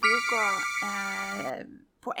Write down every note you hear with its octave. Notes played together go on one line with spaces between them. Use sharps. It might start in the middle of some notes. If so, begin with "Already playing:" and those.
D6 F6 B6 C#7 D7